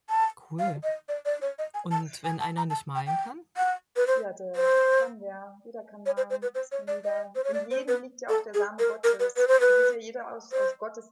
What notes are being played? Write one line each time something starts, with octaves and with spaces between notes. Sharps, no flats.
A5
F5
D#5
D5
D5
C#5
D#5
G#5
A5
G#5
A5
A#5
A5
G5
G5
F#5
B4
C5
C5
C#5
C5
C5
B4
C5
C#5
D5
D#5
C5
C#5
D5
C5
B4
A4
G#4
A#4
A#4
B4
B4
C5
B4
C5